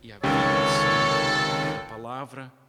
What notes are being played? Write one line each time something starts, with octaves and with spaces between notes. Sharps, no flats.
C#2 C3 D#3 C#4 G4 A4 C#5